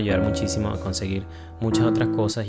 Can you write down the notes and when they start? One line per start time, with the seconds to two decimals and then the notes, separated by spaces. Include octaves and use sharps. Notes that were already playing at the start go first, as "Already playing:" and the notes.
0.09 E2 D#3 C#4
1.71 A2 E3